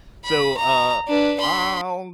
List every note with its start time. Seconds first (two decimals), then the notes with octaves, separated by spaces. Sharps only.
0.25 B5
0.57 A#5
1.08 D4 B4
1.40 B5 C6